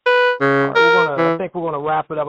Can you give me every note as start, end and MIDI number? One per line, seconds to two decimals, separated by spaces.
0.06 0.32 71
0.41 0.66 49
0.75 1.04 70
1.18 1.33 52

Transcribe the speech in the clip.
All right, we're gonna. I think we're gonna wrap it up.